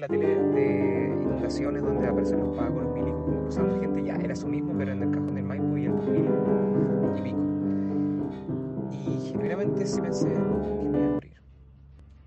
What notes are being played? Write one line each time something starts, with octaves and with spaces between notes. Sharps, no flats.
G2 F4 G#4
D#4 G4
D3 D4 F4
F4 G#4
G2 D4 F4
D#4 G4
D3 C4 D#4
D4 F4
D2 C4 D#4
D4 F4
D3
G#3
D2 G#3
G3 B3
D3 G3 B3
G3 B3
D#4
D#2 B3 D4
C4 D#4
D#3
B3 D4
D#2 B3 D4
D#3 G#3 C4
F2 G3 B3
D3
F2
D3
G2
D3
G2
D3
C2 G#3
G#3 C4
C3 D#3
G3 B3
C2 G#3
G3
C3 D#3 G#3
G3 B3
G2 C4 D#4
D3
G2
D3
C2
C3 D#3
C2
C3 D#3
C2 G#3
G#3
C3 D#3
G3
C2 G3
G3 B3
C3 D#3 G#3 C4
G3 B3
D2 G#3
G#3
D3
B3 D4